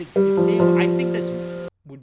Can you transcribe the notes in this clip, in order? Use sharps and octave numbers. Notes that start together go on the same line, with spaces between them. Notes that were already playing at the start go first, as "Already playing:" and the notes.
G3
F3
F3